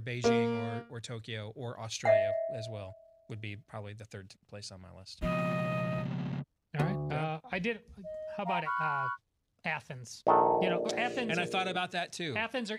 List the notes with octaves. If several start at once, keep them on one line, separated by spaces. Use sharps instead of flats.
A#3
D#5 E5 F#5
C#2 B2 F3 D#5
D2
D#5
F5 G5 A#5 B5
B5 C#6 F6 F#6
A#1 D#3 A4 F#5